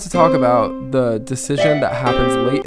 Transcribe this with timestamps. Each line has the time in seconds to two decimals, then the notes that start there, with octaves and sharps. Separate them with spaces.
0.14 C4 C5
1.58 D5 E5 F#5
2.06 C4 G4 C5